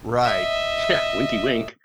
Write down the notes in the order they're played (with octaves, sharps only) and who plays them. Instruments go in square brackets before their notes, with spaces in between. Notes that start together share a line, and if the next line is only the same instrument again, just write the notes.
[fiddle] D#5 E5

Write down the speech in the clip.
Right. Yeah, winky wink.